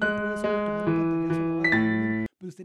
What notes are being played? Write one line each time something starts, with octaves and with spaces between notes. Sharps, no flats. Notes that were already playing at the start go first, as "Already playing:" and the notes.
G#3 F#6
G#3
E3
E3
B6
A2 A6